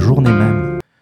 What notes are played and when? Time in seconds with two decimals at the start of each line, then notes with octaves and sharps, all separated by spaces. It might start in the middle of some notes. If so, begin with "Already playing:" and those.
Already playing: D2 D3 F#3 A3
0.10 D2
0.26 D3 F3
0.42 D2